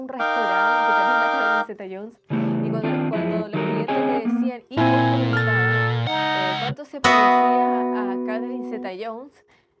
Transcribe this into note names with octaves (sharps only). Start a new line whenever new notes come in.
D#4 A#4 F5 G5 D6
C#3 E3 G3 A3
D#3 C4 D4 F4
F#2 F3 G#3 E4
D#3 F#3 G3 A3 G#4 A#4
C4 C#4 G#4 C#5 D#5 G#5
A#3 B3
A#2 C4 E4 G#5
A4 F6 A6
C#2 D#4 F#5
B3 F#4 D#5 E5 F#5